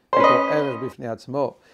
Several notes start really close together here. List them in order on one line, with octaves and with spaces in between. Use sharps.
C5 C#4 B4 D#5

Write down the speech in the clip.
בתור ערך בפני עצמו,